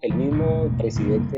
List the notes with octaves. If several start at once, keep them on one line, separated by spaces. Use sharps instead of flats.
G1 F3 A3
E1 A1 A2 D3
F#1 C2 F2 A#3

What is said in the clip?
el mismo presidente